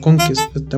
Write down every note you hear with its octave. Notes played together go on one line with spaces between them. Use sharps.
F4
A4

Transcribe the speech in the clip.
Conquest. Esta